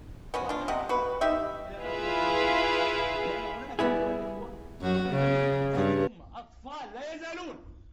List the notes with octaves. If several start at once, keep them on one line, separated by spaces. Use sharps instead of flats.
B3 C#4 F#4
D4 F4
C3 D#5 F#5
F#4 B4
D#4 G4 E5
E4 F4 G#4 B4 E5 F5
G3 B3 E4 G#4
F#2 F#4
C#3
G2